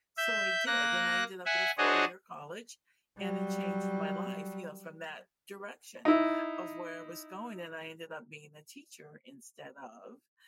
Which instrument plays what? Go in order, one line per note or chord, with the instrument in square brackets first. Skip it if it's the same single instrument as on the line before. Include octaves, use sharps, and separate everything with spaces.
[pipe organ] E5 G6
A#3 F#6 A#6
E5 F#5 G#5
D4 F#4 G#4 C5 C#5 D#5
[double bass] F#3 G3
[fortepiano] D#4 E4